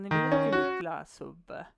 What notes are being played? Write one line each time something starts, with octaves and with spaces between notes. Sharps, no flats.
D#3
C#4
F#4